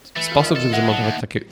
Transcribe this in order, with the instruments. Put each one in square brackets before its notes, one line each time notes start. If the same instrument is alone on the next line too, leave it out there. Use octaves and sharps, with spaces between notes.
[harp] E3 [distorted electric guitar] A3
[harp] D#3 F4
[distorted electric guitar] A4
[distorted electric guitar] G#3 [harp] E5 F#5
[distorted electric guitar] F#3 [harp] D#4 A5
[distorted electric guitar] D#2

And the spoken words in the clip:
sposób, żeby zamontować te,